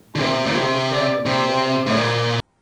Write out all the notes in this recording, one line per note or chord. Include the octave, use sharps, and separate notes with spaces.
D3
C3 C5
A#2
C3
D5
C3 C5
A2
A#2 D5